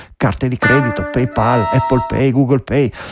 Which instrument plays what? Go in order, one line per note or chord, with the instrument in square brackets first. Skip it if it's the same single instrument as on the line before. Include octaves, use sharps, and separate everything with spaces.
[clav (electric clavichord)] D4
[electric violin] E5 A#5